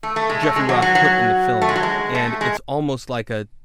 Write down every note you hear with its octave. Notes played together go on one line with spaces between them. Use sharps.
A3
A3
G#3
A3
G#3
F#3
F#3
F#3
A3
G#3
F#3
G#3
A3
G#3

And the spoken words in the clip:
Jeffrey Roth put in the film, and it's almost like a